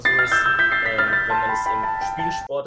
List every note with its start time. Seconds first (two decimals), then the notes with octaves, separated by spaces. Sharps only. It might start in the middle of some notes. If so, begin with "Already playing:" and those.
0.05 A6 C7
0.19 F6 A6
0.32 E6 G6
0.45 E6 G6
0.59 G6 B6
0.72 A6 C7
0.85 G6 B6
0.98 F6 A6
1.08 G6
1.13 F6 A6
1.30 A5 C6
1.49 G5 B5
1.66 G5 B5
1.83 A5
2.01 G5
2.19 A5